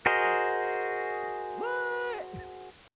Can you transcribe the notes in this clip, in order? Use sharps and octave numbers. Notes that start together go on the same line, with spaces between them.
F#4 G#4 A#4 C5 D#5